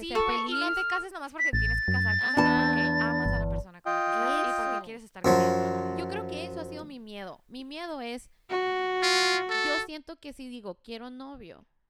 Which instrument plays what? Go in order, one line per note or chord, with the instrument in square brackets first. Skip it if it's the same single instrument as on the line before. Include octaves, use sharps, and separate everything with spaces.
[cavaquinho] A4 [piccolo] C#6
[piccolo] F6
B6
[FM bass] A1 [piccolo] A6
[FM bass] F#2
[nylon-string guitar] E2 A5 [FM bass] D4
[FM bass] G1
[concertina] F4 D#5 G5
[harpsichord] F#2 F3 F#3
[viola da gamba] F#4
[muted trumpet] F4
A4